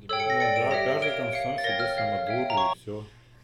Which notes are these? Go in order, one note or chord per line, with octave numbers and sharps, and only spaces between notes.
A4 C#5 G5 E6
C#7
A#6
A4 D5 G5 C#7
D7
G4 C#5 E5 A#6
A#4 C#5 F5 D7
C#5 F5 C#7
A6
A#4 C#5 G5 A#6
F6
A4 C#5 F5
C#5 E5 G5
A#5
C#5 C#6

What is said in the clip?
тебя из Ну да, каждый там сам себе самодур и все.